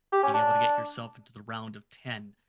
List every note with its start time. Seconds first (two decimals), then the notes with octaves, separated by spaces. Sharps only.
0.12 G4
0.23 C#4
0.34 D4